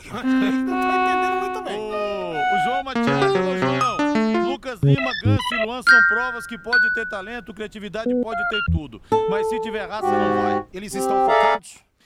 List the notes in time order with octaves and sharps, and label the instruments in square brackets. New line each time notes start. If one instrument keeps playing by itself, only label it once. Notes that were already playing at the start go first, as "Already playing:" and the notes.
[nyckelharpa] C4
F#4
D#5
F#5
[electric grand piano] A#3
C#3
G4
F#3
C3
D#6
D4
A3
F4
[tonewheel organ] C#3
E5
A6
G#2
B5
E5
[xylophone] F6 G6 A#6
F#6
[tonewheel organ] B3
F5
F6
E2
[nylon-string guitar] A4
[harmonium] G#2 F#4 G4
C4 G4
G#4 A4 D5 E5 F5 A#5